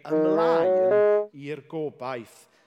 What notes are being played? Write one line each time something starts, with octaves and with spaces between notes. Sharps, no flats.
D#3
E3
F#3
G#3